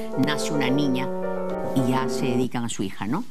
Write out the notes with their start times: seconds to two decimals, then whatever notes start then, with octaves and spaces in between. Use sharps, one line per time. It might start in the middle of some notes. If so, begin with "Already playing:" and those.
Already playing: A3 F#4
0.13 G4 A#4
0.26 A4 C5
0.41 A4 C5
0.54 G4 A#4
0.68 F#3 A#4 D5
1.23 A#4 D5
1.36 A4 C5
1.50 D#4 G4
1.64 A3 C4
1.77 C3 A3 C4
1.91 G3 A#3
2.05 F#3 A3
2.19 G3 A#3
2.27 C4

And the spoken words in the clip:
nace una niña y ya se dedican a su hija, ¿no?